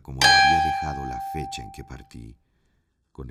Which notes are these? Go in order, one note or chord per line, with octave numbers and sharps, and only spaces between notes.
G5 G#5